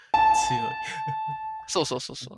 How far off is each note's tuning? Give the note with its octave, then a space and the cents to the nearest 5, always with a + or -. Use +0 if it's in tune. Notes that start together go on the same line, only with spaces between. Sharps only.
A5 -15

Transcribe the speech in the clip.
強い。そうそうそうそう。